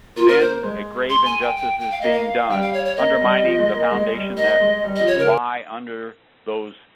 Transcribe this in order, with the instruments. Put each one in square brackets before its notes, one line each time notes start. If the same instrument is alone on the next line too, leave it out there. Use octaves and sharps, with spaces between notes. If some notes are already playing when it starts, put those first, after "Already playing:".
[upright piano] A#3 [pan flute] F4
[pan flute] A#4
[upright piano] A#3 [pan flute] C5
[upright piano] G#3
[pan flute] C6
G#5
G5
G5
G5
F5
[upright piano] A#3 [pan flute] D#5
[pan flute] F5
[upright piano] G3 [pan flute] G5
[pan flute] F5
C#5
C#5
[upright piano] A#3 [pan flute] D#5
[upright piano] G3
F3
G#3
A#3
G#3
G3
[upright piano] A#3 [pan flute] D#5
[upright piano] G#3
G3
[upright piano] F3 [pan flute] D#5
[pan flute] C#5
[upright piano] C#3 [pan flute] A#4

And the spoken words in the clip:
Then a grave injustice is being done, undermining the foundation that lie under those